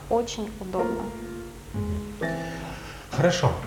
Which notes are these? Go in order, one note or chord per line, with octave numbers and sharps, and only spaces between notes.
A3 A#3 F4 A#4
G#3
E3 C4 E5 A6 A#6